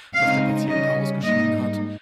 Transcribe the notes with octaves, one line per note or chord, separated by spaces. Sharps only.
C#3 G#3 C4 D#4 F5
C#3 G3 C#4 D#5
G#2 G3 A#3 D#4 D#5